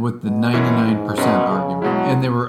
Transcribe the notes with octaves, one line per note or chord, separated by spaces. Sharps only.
B2
F#2 E3 C#4 E4
G#2
F#2 B2 F#3 C#4
C#3
B2 F#3 G#3 E4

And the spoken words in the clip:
with the 99% argument? And they were